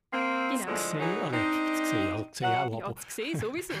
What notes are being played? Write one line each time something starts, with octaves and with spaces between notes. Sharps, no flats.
A#3 C4
A2 D3 F3 G#3
E3 F#3 D#4 G#4
C4 D4 D#4
F#3 F#5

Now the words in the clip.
Genau. Zu sehen, also zu sehen, also zu sehen auch, ja, aber zu sehen sowieso.